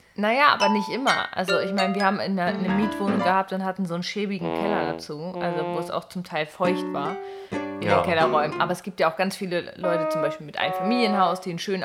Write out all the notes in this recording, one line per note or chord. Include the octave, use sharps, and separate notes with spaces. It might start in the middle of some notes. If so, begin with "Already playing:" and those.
A5 B5
F#6 G6 A#6 C7 C#7 G7
G4 D5 F6
F5 D#6 F7
G#6
G3 A3
D#2 F5 A#5 G#6
D4 E4 B5
A2 G#3 A3 B3 C4
D5 F5 B5
E2
F3
F#3 D4
G4 F#5
G2 G3 D4 C#5 D5
C5 F5 F#5 A#5
D2 G3 B3 F#4 C6
D2 F4
D#4
F#3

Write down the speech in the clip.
Naja, aber nicht immer. Also ich meine, wir haben in einer, eine Mietwohnung gehabt und hatten so einen schäbigen Keller dazu, also wo es auch zum Teil feucht war in Ja. den Kellerräumen. Aber es gibt ja auch ganz viele Leute, zum Beispiel mit Einfamilienhaus, die einen schön